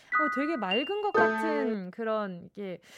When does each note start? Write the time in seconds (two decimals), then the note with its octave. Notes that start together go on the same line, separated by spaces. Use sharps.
0.12 D#6 F#6 B6
0.71 F7
1.14 A3 A4 D#6 G6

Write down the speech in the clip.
어 되게 맑은 것 같은 그런 이게